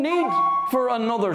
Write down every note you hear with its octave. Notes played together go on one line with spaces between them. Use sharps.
C6
F5
G5
C#6